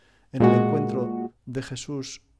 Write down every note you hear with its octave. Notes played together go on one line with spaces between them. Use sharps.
A#2 G#3 F#4